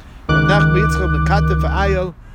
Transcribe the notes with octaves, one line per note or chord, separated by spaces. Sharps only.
C#2 D#3 D6 F#6